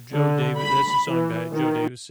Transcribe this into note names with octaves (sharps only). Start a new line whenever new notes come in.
D3
B5
E3
D#3